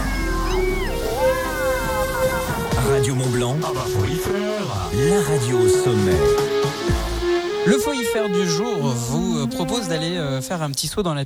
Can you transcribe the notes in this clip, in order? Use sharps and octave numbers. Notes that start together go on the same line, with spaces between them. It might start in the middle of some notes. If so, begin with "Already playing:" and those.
F#4
A#4
C5
C5
C5
A#4
G#4
F#4
G#4
F#4
G#4
G#4
F4
F4
G#4
A#4
G#4
A#3
C4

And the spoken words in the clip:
Radio Mont Blanc. La radio au sommet. Le faire du jour vous euh, propose d'aller euh, faire un petit saut dans la